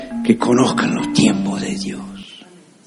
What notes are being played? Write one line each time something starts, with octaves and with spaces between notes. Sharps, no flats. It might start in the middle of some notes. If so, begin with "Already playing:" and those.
Already playing: E5
A#3
D4
A#3
D4
G3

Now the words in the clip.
que conozcan los tiempos de Dios.